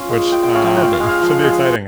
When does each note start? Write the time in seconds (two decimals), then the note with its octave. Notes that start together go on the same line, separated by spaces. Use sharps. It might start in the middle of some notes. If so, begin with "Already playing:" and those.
Already playing: C#4 F4 F5
0.10 G#3
0.32 G#3 G5
0.43 G5
0.54 C#4 F5
0.66 G5
0.77 F4 G5
0.93 F5
1.00 G#3
1.06 F5
1.21 F3
1.44 G#3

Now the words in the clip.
which uh, Derby. should be exciting.